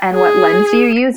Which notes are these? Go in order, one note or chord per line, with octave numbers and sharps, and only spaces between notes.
G#4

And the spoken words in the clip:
and what lens do you use?